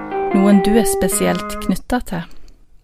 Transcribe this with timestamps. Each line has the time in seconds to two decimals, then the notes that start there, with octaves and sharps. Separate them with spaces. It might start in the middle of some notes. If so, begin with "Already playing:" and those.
Already playing: G#2 D#3
0.11 G4
0.31 F4
0.52 G4
1.12 G#3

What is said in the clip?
noen du er spesielt knytta til?